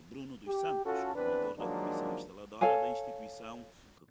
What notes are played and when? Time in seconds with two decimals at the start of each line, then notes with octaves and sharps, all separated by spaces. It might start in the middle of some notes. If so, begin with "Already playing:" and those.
0.48 G4
0.85 C#4 F4 F#4 A4
1.14 E2 C4 D4 B4
1.57 D#3 F3 F#3 G#3 A#3 D4
2.61 A4 C#5 F5 G#5